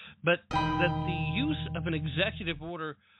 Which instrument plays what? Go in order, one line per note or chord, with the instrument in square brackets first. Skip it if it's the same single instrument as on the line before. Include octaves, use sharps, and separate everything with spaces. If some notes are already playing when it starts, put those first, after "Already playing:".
[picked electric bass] E1 D#3 [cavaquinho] D#5 G5 B5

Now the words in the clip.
but that the use of an executive order